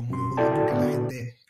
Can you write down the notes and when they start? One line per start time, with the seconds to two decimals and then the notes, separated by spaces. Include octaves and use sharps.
0.10 F#2 C6
0.37 E4 F#4 A4 D5 G5 A5
0.70 D3 B3 F#4 D5